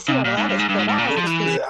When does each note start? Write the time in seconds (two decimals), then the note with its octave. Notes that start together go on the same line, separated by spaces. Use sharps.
0.08 C#3
0.12 C3
0.25 A#2
0.38 G#2
0.50 G2
0.59 G#2
0.70 G2
0.79 G#2
0.89 G#2
0.98 A#2
1.07 C#3
1.17 F3
1.26 E3